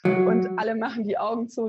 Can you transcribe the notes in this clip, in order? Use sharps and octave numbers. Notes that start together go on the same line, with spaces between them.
F#3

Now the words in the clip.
und alle machen die Augen zu.